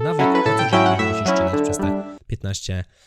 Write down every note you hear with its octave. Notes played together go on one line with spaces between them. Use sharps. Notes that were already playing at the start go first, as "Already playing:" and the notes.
Already playing: A4
F#3 C#4 E4
B4
A2 A4
G5
F#3 C#4 E4 G5
F#5
A2 E5
F#3 C#4 E4
D3
G3 D4